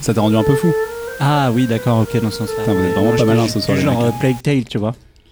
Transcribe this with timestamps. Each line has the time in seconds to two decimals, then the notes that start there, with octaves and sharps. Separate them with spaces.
0.14 A#4
0.38 A4
0.60 A4
0.83 A#4
1.07 C5
1.31 C#5
1.54 C5
1.77 B4
2.00 A#4
2.23 A#4
2.46 A4
3.39 D#5
3.86 G#5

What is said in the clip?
Ça t'a rendu un peu fou. Ah oui, d'accord, ok, dans ce sens-là. Putain, vous êtes Ouais, vraiment non, pas malin ce soir, les genre mecs. euh, Plague Tale, tu vois.